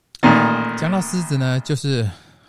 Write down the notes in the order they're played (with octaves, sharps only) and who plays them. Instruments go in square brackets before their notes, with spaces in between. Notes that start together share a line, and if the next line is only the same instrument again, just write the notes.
[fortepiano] A1 A#2 D#3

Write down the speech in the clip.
讲到狮子呢，就是